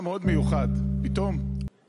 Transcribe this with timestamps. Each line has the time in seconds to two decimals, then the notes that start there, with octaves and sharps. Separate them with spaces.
0.25 C#2 C#3 G3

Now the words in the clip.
מאוד מיוחד. פתאום,